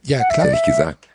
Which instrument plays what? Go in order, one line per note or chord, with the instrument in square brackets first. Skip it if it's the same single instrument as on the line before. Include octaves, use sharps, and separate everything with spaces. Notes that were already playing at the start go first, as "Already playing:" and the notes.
[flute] F#5
E5
D5
E5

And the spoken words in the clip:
Ja, klar. Ist ja nicht gesagt.